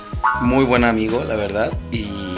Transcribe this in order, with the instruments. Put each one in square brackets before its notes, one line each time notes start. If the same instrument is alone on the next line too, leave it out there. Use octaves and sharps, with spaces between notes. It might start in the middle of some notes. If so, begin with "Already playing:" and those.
[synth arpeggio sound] A5 B5 C#6 D#6 F6 F#6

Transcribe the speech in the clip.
muy buen amigo, la verdad, y,